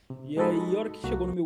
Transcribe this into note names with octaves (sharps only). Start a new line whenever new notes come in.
C3
G#3 D#4 F#4 A4 D#5 B5
C2 A#3 F#4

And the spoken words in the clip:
E aí, a hora que chegou no meu